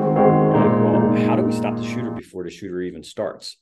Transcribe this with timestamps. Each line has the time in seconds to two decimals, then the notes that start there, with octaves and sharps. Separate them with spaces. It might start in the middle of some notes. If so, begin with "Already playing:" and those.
Already playing: D#3 G#3 C4 F#4
0.16 D#3 G#3 C4 F#4
0.54 A#2 G#3 D#4
0.93 A#2 G#3 D#4